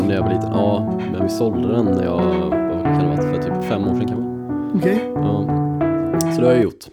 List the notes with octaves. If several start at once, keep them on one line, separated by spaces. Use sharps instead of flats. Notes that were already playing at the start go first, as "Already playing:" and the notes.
Already playing: A2 E3
A2
A3
F#3
E4
B2
B3
F#3
E4
D3
B3
F#3
B2
B2
D4
B3
D3
D3
E4
E3
E4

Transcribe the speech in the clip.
Eh, när jag var liten. Ja, men vi sålde den när jag, vad kan det ha varit, för typ fem år sedan kanske. Okej. Ja. Så det har jag gjort.